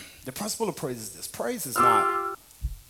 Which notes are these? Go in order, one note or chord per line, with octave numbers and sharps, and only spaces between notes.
F4 G4 D6 E6 F6